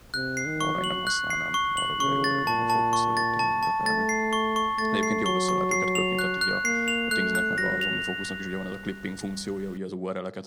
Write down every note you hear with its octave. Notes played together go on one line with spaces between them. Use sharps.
C3 F#6
C7
D#3
C#6
F#3
F#7
F#6
C7
C#6
F#7
C#3 C#6
A6
A#2 A5
A5
C#6
A6
A5
A5
A3 A6
C7
C#6
C#6
A3 A6
C7
F#3 C#6
C#6
C7
F7
F#6
F#6
A#3 C7
F7
A3 F#6
F#6
F#3 A#6
F7